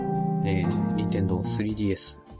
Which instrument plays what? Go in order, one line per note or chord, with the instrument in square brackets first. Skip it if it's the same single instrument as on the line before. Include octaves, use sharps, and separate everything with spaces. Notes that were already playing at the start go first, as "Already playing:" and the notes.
Already playing: [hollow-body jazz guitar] C#3 E3 G3 C4 G4 G5
G#2 F3 A#3
A#2